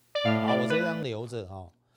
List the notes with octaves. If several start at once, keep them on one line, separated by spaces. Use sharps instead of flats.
D5
A2 F5
D5
B4